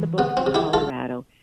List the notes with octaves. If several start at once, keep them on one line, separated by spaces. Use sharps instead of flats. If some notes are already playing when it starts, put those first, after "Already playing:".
Already playing: E3
C3 B3
C4
C3
E4 G4
F4 A4